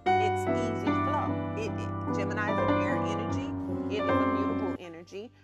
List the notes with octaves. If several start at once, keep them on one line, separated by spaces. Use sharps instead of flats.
G2 F#4 F#5
E3 B3 D4 E4 E5
G2 D4 D5
E3 B3 D4
G2
E3 B3 D4
G2 D5
C5
D4 D5
E3 B3 D4
F#2
F#3 C4
D5
F#2 C4 C5
F#3 C4